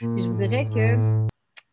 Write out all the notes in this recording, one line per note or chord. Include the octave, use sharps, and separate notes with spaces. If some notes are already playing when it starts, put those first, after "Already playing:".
Already playing: A#2
A2
A2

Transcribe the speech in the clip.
Puis je vous dirais que